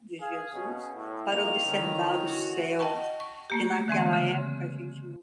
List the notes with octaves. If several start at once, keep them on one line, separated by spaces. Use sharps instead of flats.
G#4 F5
B2 C#4
A2 E4
D#3 A#3 F7
D3 E3 C#4
F#4
D#5 F#5 G5 A5 C#6
C#6
A3 A#3 G4
D3 E3 G#3 C4
C#3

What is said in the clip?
de Jesus, para observar o céu, que naquela época a gente não